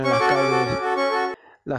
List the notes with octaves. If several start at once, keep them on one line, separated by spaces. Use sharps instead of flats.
C#4 C#6
D6
F#4 A4 C#6
C#6
C#4 D6
F#4 A4
C#4
F#4 A4
C#4 C#6
F#4 A4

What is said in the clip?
en las calles la